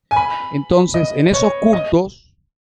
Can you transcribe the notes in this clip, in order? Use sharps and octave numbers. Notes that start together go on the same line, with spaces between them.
G#5
B5
D#5
C#5
D#5